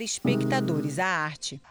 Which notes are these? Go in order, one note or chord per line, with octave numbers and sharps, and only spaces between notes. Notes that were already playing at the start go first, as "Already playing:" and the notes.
C3 D#3 G#3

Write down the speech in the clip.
espectadores à arte.